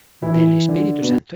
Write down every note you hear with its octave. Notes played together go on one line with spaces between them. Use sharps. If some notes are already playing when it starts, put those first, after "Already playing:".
E3 E4
E3 E4
D3 D4
B2 B3